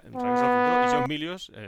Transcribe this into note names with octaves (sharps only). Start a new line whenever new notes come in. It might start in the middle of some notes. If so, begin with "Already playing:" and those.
B3